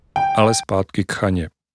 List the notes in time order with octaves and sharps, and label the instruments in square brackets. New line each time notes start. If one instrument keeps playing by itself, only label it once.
[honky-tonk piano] G5